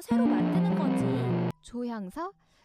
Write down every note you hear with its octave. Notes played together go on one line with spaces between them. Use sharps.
A#3
D4
F3
F3
G3
C4
B2
B2
F3